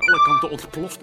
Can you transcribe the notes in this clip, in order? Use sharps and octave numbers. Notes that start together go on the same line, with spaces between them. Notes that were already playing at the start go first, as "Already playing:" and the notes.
D7
F#6
D6